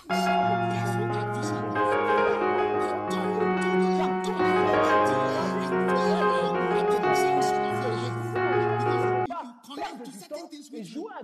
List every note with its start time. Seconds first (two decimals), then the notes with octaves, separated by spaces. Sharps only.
0.09 F#3 F5 G#5
0.26 F5 G#5
0.43 A#2
0.76 A#2
1.10 G#3
1.43 G#2
1.75 G#3 G#4 C5
1.92 A#4 C#5
2.08 G#3 G#4 C5
2.18 A#4
2.25 G#4
2.41 G#2 F#4
2.58 G#4
2.74 G#2 F#4
3.07 F#3 F#4
3.24 G#4
3.40 F#3 F#4
3.57 F#4
3.73 F#3
4.07 F#3
4.39 G#2 F#4
4.56 G#4
4.67 D#5
4.73 G#2 A#4 C#5
4.89 G#4 C5
5.05 C3
5.39 F#3
5.72 F#3 F#4 A#4
5.88 G#4 C5
6.05 F#3 G#4
6.21 G#4 C5
6.38 F3
6.54 F#4 A#4
6.71 G#3 G#4
6.88 G#4
7.03 C#3 F#4
7.37 G#3
7.70 A#2
8.04 A#2
8.36 A#2 F#4
8.53 G#4
8.69 A#2 G#4
8.86 F#4 A#4
9.02 G#3 F#4